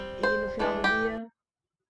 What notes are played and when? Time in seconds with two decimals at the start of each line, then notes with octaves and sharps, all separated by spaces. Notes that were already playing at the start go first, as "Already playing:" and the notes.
Already playing: G3 C4
0.23 C5
0.59 E3 A3 D4
0.84 G4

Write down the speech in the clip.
E no final do dia,